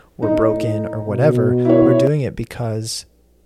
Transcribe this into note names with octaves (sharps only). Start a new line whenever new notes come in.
A2 D#4
B2
E4 C#5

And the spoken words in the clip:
we're broken or whatever. We're doing it because